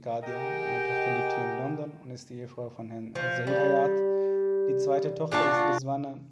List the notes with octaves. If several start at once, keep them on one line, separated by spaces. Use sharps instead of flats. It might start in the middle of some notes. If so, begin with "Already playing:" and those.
G4 G#4 A#4 D#5 F#5 G5
F3
G3
D4 F4 F#4 A5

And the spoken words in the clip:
Guardian. Eine Tochter lebt hier in London und ist die Ehefrau von Herrn Zahid Hayat. Die zweite Tochter ist Rizwana